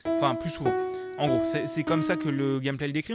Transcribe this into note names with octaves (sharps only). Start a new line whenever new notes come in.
E4
F#4
E4
D#4